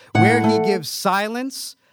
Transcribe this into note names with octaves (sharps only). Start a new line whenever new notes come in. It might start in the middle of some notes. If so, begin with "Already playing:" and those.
A2 F#5
A2
A3